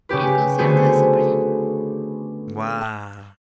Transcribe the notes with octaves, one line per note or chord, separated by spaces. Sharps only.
C#3 C#4 G4 B4
D3 A3 B3 F#4 G#4 C5